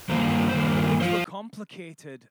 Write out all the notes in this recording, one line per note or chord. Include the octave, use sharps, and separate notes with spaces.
G2 D#3 A#3 C5
G2 D#3 A#3
F3 C5